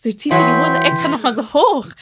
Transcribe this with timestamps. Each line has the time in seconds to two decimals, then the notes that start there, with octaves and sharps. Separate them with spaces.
0.31 E3 F#3 G5 C6 G6 B6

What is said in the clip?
Du ziehst dir die Hose extra nochmal so hoch,